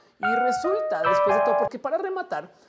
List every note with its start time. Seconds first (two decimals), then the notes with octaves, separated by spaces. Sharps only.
0.23 F#5 F6
0.64 D#5
1.04 D5 B5 D6 E6 G6
1.29 D5 E5 G5 G#5 C6